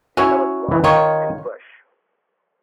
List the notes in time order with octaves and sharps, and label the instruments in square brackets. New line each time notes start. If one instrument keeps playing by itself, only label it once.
[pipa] C#4 E4 [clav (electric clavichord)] F#4 C#5
[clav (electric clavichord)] E3
[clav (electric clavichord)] D#3 [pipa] F4 C#5